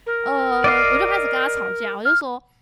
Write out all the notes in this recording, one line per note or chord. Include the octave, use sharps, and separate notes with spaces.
A#4
D5 D#5 F5
F6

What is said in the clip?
呃，我就开始跟他吵架，我就说，